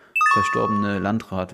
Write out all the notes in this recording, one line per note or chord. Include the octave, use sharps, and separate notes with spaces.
E7
D#6
A6
C#6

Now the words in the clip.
verstorbene Landrat.